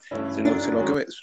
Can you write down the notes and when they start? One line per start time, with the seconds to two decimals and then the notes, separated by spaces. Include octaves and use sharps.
0.11 G2 E3 A3 C#4 E4
0.45 F#2 D3 F#3 D4
0.78 D#3 G#3 C#4 F#4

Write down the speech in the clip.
sino, sino que me